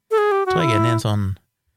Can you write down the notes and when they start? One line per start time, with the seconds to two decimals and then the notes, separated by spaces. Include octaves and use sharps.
0.11 A4
0.18 G#4
0.32 G4
0.46 F#4
0.60 E4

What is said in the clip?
tror jeg er inne i en sånn